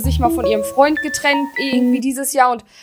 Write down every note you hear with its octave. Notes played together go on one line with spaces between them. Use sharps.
D#2
E4
C#5
A6
A#5
B6
B3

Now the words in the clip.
sich mal von ihrem Freund getrennt irgendwie dieses Jahr und